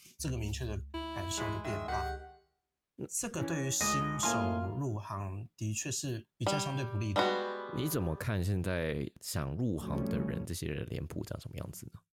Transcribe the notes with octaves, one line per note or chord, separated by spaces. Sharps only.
C#2
D2 E4
E3 G#3
D#3 G#3 E5
C#2 D#3 G4 F#5
E3 C#4
C#2 D#5
A2 A#3 F4 G#5 C6
G3
G3 G#3 B3 F#4
D2 F3 G3 C#4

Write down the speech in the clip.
这个明确的感受的变化。这个对于新手入行的确是比较相对不利的。你怎么看现在想入行的人，这些人脸谱长什么样子呢？